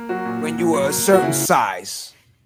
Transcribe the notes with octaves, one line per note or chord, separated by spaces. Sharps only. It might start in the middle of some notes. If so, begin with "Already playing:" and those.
Already playing: A#3
F#3 F#4
A#2
A#2
A#2
F#3
A#3
A#3
F#4
C#3 E4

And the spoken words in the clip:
when you were a certain size.